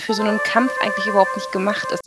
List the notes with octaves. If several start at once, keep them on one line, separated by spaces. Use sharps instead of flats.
A4
C5
D5
D5
D5
C5
D5
C5
D5
D5
C5
D5
C5
C5
D5
C5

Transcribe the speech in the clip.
für so 'nen Kampf eigentlich überhaupt nicht gemacht ist,